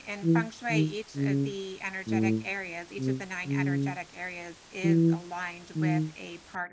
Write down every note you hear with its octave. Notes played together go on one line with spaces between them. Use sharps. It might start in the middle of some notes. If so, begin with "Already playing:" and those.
E3
D#3
C#3
A2
C3
C#3
E3
D#3